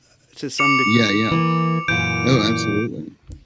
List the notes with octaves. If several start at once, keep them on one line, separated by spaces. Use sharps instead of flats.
D6 C#7 F7
E3 A#3
F#2 A#2 E3 G6 D7